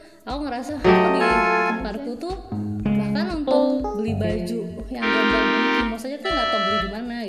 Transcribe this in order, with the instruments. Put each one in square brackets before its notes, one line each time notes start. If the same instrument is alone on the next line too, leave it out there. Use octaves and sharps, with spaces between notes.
[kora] F#3 A3 G4 [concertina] D#5
[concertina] F4 A4 G#5
[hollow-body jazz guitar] G#2
[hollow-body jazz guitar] C#2 [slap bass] G#3
[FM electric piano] C4 D4
G#4
G1
F3
[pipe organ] C4 D#4 F4 G4 A#4
D5 E5 E6